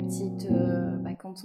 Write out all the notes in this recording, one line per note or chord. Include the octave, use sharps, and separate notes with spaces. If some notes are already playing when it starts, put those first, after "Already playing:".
Already playing: A#2 F#3 C4
A#2 F#3 C4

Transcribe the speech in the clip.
petites, bah, quand